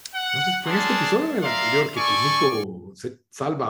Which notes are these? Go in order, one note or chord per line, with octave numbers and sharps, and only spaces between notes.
F#5
C#4 D4 G#4 A5 C6
D5 E5 F5 A#5 C6
A4 D5 G#5 C#6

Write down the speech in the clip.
no sé si fue en este episodio o en el anterior que Kimiko se salva